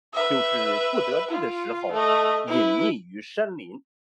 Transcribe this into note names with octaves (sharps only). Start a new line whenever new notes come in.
B4 E5
F4
A3 D#5
E4 B4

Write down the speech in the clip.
就是不得志的时候隐匿于山林。